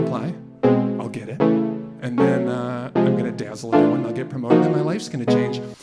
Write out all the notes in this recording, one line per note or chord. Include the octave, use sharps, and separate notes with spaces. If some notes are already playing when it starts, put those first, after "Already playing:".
Already playing: C3 E3 A3
B2 G#3 C4
C#3 E3 A3
F#3 A3 C#4
C3 F3 G#3
E3 A3 D4 F4
F3 A#3 D#4 F#4
B2 G#3 B3